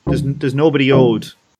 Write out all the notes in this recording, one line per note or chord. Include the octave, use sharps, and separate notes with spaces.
D2 D3 F3
C3 E3 A3 D4 F#4